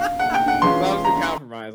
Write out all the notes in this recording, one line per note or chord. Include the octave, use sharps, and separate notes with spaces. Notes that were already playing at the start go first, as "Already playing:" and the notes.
Already playing: F5
F#5
G5
F#5
E3 G#3 C#4 F4 C6
A#5